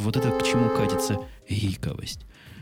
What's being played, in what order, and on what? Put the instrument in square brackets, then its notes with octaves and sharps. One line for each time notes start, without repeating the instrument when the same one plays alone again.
[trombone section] C4 G#4 [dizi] A4